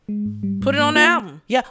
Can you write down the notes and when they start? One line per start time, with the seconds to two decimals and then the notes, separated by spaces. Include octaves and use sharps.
0.09 G#3
0.26 G#2
0.43 G3
0.61 G#2
0.79 A#3
0.95 A#3 F4